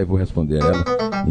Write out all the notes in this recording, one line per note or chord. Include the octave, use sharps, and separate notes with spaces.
B3
C#4
B3
A3
G3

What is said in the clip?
e vou responder a ela em